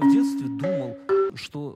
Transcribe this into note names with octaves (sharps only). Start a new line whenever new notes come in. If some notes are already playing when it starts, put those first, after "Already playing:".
C#4
C#5
G4